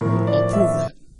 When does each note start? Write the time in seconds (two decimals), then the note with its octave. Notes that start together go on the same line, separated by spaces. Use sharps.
0.01 A2 F3 A#4
0.27 D5
0.53 E5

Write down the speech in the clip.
I'll prove that.